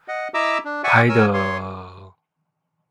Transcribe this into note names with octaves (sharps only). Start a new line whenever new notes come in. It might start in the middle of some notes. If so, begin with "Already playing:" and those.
D#5 F#5
E4 D#5 E5 A#5 D6 E6
D4
D5 E5 F#5 G#5 C#6
A#4 C#5 G#5 E6
C#5 C6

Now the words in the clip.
拍得